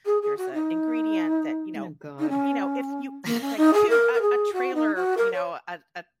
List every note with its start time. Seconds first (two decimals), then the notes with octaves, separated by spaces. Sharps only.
0.06 G#4
0.22 G#4
0.37 F#4
0.54 D#4
2.19 D#4
2.29 C#4
3.26 A#3
3.41 C#4
3.57 D#4
3.74 G#4
3.89 A#4
4.14 A#4
4.21 G#4
4.53 F#4
4.74 D#4
4.96 F#4
5.18 A#4
5.33 C#5